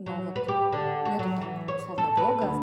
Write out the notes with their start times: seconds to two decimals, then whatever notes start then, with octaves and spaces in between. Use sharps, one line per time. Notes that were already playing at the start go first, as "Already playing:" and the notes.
0.06 F#3
0.36 B4
0.48 G4
0.72 D3
1.05 F#4
1.19 F#3
1.41 E3
1.68 C#5
1.98 A4
2.17 B4
2.42 D2